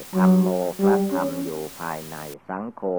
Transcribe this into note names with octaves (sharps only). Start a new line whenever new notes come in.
F#3
G3
C#4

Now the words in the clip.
ธรรมโมพระธรรมอยู่ภายใน สังโฆ